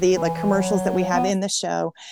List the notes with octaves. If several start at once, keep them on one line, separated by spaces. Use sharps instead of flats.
E3
E3
F#3
B3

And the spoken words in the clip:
the like commercials that we have in the show